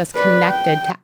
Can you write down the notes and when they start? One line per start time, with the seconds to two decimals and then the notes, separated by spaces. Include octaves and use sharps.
0.15 B4 D5
0.47 G5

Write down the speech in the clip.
us connected to